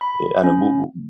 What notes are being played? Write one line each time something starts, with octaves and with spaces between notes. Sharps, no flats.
B5
C#4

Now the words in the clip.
E, yani bu, bu